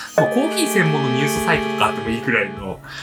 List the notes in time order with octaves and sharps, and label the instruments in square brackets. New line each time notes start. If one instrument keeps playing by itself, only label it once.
[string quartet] A3 G4 G#4 [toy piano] D#5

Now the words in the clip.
まあコーヒー専門のニュースサイトとかあってもいいくらいの、